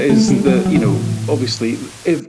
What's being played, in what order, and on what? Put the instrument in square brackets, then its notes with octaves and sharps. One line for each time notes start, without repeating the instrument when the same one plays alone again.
[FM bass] A3
G3
F#3
F#3
E3
B2
A2